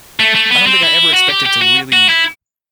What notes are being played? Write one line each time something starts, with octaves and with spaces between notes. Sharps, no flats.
A3
A3
B3
C4
E4
F#4
G4
G4
F#4
F#4
E4